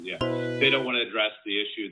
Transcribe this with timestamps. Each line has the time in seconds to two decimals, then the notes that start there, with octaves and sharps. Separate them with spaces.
0.21 B2 E4 B4 C5 C6